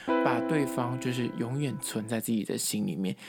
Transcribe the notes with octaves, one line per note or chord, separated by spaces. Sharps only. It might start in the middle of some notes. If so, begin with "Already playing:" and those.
C4 E4 B4